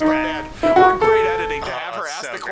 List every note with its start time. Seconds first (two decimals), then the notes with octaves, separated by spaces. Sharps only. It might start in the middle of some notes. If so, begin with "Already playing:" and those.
Already playing: D#4
0.63 E4
0.76 F#4
1.01 A4